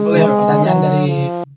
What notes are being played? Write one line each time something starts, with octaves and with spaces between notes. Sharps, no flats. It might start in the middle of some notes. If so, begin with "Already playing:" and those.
Already playing: G#3
F#3
F3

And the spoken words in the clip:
boleh Ya, dong. pertanyaan dari